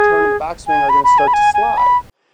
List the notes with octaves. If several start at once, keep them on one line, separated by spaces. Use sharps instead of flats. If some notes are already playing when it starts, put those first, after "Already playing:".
Already playing: G#4
G#5
B5
B5
G#5
B5
G#5
G#5
B5